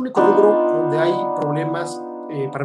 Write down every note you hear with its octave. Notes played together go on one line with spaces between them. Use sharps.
B3 D4 D#4 F4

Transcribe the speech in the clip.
único rubro donde hay problemas eh, para